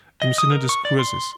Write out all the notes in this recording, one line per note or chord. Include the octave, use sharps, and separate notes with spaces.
D#5
D#6
A#4
C#6
D5
C6